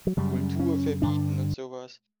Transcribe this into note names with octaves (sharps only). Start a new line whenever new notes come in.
F#3
F#2 C#3 G3
C#4
G2 D3 D4